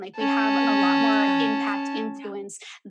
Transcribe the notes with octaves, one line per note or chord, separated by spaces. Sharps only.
C#4 A5